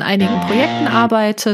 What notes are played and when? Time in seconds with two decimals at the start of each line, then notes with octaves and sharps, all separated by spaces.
0.21 G2
0.34 F2
0.47 G2
0.60 A#2
0.91 A#2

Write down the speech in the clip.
einigen Projekten arbeite.